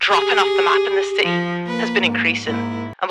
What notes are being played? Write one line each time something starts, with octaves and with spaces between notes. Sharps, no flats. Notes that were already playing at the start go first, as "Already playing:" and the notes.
G4 G#4
F3
A#3 B4
G#2
G#2 A#3 E4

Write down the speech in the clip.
dropping off the map in this city has been increasing, and